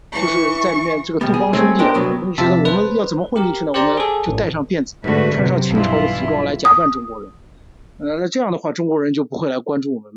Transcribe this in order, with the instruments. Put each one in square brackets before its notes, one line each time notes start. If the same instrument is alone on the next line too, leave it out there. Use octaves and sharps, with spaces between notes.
[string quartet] E3 C#6
[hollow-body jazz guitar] B2 G3 B3
G#4
G3 A3 C4 C#4 D#4 G#4
B3 D4 G4 A#4 C5
C2 F#3 B3
[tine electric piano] F2 C3 E5 A5 A6 B6
B4 C5
G4 A#4
G4 C5 D5 A#5
G#4 A4
A1
[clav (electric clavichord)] G#2 D3 [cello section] A3 F#4 B4
[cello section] C3 F#3
[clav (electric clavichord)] B1 G2 [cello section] E3 E4 F4
[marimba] D#6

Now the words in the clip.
就是在里面这个杜邦兄弟啊，他们觉得我们要怎么混进去呢？我们就戴上辫子，穿上清朝的服装来假扮中国人。呃，那这样的话中国人就不会来关注我们。